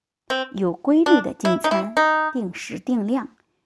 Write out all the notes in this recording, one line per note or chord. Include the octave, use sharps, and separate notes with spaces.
C4
D4
E4
D#4
E4
D#4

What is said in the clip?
有规律的进餐，定时定量，